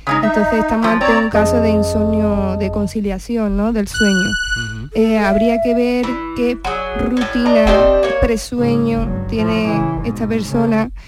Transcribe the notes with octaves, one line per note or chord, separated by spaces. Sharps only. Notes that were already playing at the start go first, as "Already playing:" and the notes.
C#3 G#3 D#4
D#4 E5
F#2 F3
C4 C#5 D5 A#5
F2 G#4 D#5 A5
F#6
A4
E5
E3
F#3 G#4
A2 C#4
D4 D#5 A#5
C4 D4 G4 D#5
A#3 C#5
G#2 C#3
G2 F#3
A2 F3
C#3 E3
G#2 B2
C#3 A3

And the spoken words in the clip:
Entonces estamos ante un caso de insomnio, de conciliación ¿no? del sueño. Eh, habría que ver qué rutina presueño tiene esta persona